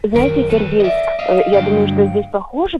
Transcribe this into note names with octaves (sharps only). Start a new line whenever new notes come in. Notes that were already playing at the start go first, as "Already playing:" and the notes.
F#2 D#3 A#4
A4 B4
D#5
D5 E5
D#5 F5
G2 D3 F#3 A3 F5 G5